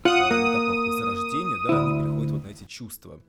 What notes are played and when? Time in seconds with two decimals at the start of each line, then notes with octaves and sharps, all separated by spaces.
0.05 F4 F#5 D#6
0.31 A#3 D#6
1.69 D2 E4